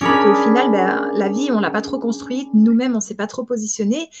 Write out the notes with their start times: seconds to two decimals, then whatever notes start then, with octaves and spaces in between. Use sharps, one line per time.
0.01 C#4 D4 G#4 A#4 B5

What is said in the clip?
qu'au final, ben, la vie, on ne l'a pas trop construite. Nous-mêmes, on ne s'est pas trop positionné.